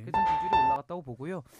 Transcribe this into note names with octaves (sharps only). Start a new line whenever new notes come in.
A5
A5